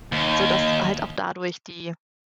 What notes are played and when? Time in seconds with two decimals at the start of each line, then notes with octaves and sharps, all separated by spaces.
0.12 D#2